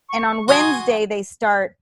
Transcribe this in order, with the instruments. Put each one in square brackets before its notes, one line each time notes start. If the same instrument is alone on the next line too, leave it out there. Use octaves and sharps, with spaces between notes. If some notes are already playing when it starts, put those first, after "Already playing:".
[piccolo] C#6
[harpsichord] F#4 C6 D#6 [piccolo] G#5